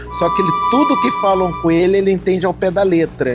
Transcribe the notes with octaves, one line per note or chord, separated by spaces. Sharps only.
B5 D6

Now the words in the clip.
Só que ele tudo que falam com ele, ele entende ao pé da letra.